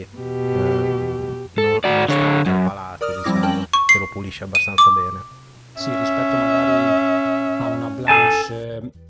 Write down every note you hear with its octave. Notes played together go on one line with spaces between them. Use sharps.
B2 G4
A4
F#4 D5
D3 C#5
F#2
A#4 D5 D#6 F6
F3 G3 C4 E4 D6 A#6
C#4 A#4 G5 A5 F#7
C#6
C7
D#7
D6
C#4 E5
A4 G#5 A5